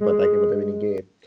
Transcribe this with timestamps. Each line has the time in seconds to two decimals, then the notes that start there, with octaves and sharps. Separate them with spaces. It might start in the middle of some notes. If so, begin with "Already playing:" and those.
Already playing: G#3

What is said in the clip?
پتا کہ مطلب یعنی کہ